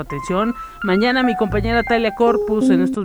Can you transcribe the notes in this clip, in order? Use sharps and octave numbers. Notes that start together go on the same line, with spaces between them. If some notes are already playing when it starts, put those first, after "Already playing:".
C6
C6
E6
F6
A6
F#5
A1
C7
G5
G#4
C4